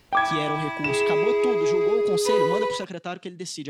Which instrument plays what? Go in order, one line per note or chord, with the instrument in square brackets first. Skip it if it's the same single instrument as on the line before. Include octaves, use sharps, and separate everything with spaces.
[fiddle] E4 [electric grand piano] G5 D6 G#6
[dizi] G#4 [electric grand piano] E7
[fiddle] B4 B5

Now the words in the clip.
que era um recurso, acabou tudo, julgou o conselho, manda pro secretário que ele decide